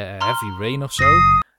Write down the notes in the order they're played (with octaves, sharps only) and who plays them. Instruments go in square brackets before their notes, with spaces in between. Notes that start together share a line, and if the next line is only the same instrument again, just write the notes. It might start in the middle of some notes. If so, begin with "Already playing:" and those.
[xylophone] A#5 C6 F6
[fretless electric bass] F#1 [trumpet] D#6 [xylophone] A#6 C7